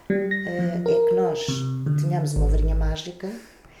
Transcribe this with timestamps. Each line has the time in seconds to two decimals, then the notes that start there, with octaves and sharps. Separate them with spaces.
0.10 G3
0.31 A#6
0.59 F3
0.86 A#4
1.48 C3
1.86 D3
2.36 G#1